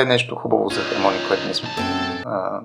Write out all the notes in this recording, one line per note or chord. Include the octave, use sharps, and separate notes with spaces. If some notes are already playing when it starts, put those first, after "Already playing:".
C#4 D#4 F4
B1 A5
F#2 C4 A4